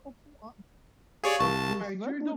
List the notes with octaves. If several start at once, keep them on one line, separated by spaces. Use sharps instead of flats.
G4 G#4 C#5 D5 F5
C2 A#4 A5 C#6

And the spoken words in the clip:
pra fumar. Então, tipo, A é partir do bonito.